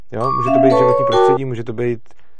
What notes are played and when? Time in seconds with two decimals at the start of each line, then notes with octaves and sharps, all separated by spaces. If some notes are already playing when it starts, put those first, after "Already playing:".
0.21 C#6 D6
0.46 C#4 E5 F5
0.70 A4 B4 C#5 A5 C#6
0.89 C#5 C#6
1.12 F#4 A#4 G5 A5 D6